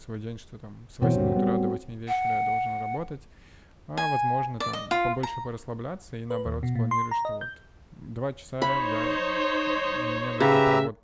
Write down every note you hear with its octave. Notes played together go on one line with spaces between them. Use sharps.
B2 E3 F#3 C4
D2 G2
G3 B3
F#5
G#5
D5
D#5
F4
A#5
B4
D#2
B2
A#2
C6
A#5
D#5
G6
D#4 C5 C#5 B5
C#3 G4 B4 E5 A#5